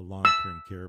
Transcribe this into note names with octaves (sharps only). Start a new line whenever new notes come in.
E6